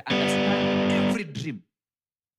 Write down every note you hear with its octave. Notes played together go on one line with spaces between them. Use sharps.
G3 B3